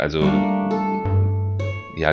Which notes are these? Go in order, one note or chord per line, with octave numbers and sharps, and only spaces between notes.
G3 A3 A#3 D4
A4
G2
C#5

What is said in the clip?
also ja,